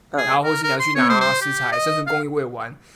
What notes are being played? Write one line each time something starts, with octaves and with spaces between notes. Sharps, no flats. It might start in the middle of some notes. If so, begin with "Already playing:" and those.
G#4
A#4
A#4
C6
C#5
C5
C5
G4
D#5
F5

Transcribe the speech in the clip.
然后或是你要去拿食材，生存公益我也玩。